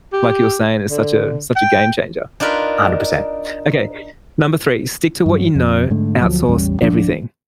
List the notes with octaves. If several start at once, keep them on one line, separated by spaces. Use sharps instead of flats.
G4
D3
G5
D4 D#4 F4 A#4 B4
G2 F#3
F2
G#2 D3 A3
D2 F3 F#3
A1 E2 G3 C#4
D1 F3 D4